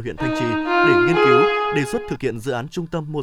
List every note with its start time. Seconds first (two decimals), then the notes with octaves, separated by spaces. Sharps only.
0.19 D#4
0.67 F4
1.14 G#4